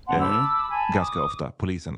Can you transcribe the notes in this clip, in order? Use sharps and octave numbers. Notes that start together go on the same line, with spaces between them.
F#5 A5 C6
A5 B5 D6 E6
G#5 A5 B5
D6 D#6